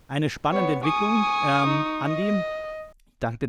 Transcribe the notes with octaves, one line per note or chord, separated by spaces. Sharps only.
B3 C#5
G#5 C#6 D#6
D#4
D#5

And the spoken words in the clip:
eine spannende Entwicklung. Ähm, Andi, danke,